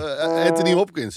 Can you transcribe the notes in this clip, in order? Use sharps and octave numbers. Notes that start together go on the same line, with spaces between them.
E3